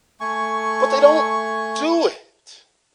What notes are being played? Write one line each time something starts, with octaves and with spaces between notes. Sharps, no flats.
A3 G#5 C#6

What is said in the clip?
but they don't do it.